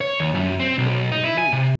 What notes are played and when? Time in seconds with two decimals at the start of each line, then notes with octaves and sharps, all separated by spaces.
0.01 C#5
0.20 D#2
0.35 F#2
0.60 C4
0.78 B1
1.11 D#4
1.24 E4
1.38 G#5
1.53 C3